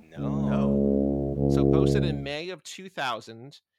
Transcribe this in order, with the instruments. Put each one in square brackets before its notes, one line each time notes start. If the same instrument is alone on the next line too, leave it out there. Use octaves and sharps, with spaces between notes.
[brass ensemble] C#2
C#2